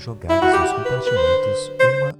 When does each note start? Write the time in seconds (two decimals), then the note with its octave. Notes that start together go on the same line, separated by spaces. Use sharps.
0.29 E4
0.42 F#4
0.53 G4
0.85 B4
1.06 B4
1.16 C5
1.80 C5